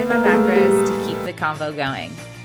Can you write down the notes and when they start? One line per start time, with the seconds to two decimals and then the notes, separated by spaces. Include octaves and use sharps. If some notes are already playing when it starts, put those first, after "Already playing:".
Already playing: B3
0.10 A#3
0.26 G#3
0.32 A3
0.55 G3